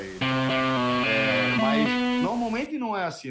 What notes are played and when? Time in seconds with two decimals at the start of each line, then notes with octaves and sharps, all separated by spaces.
0.22 C3
0.50 C3
0.77 B2
1.03 C3
1.31 B2
1.59 A3
1.85 B3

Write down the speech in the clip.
ele, né? É, mas normalmente não é assim.